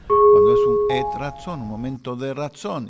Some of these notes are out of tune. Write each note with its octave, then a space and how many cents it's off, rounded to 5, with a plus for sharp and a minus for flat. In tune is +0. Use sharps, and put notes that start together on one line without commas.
G#4 +0 C#6 -15
F5 -25 G#5 +0